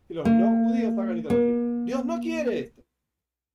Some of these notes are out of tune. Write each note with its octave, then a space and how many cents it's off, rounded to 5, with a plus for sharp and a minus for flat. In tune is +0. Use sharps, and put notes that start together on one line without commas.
A#3 -35
A#3 +40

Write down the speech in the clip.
que los no judíos hagan idolatría. Dios no quiere esto.